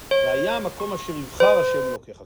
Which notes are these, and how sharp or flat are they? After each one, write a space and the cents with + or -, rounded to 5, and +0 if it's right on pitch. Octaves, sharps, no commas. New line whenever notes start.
C#5 -35
C#6 -40
C5 -40